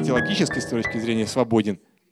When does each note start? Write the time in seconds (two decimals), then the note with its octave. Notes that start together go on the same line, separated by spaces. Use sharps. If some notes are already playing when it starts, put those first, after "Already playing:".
Already playing: D#3 G3 A#3
0.16 G#6
0.51 A6
0.85 B6